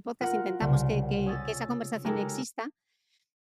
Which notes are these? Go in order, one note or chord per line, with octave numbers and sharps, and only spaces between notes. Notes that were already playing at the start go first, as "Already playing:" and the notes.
F4 A#4 F#5
C2 C#3 C6
C#4 D#6 E6 A6
G#3 C#4 D#4 G4 A4 A#4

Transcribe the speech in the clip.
podcast intentamos que, esa conversación exista.